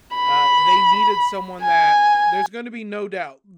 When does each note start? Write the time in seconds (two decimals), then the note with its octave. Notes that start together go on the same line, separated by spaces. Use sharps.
0.16 B5
1.63 G#5